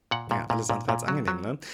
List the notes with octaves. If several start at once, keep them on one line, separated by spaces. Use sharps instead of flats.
A#2 F#5
A#2
A#2
A#2
A#2
F#3
F#3